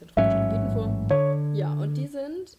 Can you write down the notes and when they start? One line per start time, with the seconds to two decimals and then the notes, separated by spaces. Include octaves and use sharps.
0.17 A1 G#2 F#3 C#4 E5
1.10 D3 C#5